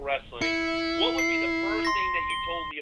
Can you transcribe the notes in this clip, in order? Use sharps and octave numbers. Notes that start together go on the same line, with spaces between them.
E4 C#7
C7
C6 A#6
G7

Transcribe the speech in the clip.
wrestling, what would be the first thing that you told me